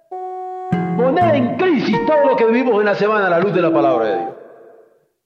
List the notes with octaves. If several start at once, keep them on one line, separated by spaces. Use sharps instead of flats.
F#4
F3 E4 G#4
A#2 A3 C6
A#4
E4
G5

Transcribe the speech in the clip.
poner en crisis todo lo que vivimos en la semana a la luz de la palabra de Dios.